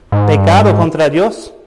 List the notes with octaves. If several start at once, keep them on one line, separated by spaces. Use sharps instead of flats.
G#2
G2
G#2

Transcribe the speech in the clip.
pecado contra Dios.